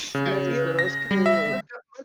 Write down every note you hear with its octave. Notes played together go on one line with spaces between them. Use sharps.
C#3
A#6
G3
E5